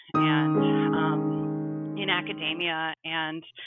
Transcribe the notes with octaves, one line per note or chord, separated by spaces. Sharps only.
D#3 D#6
G#3 C#4
D#3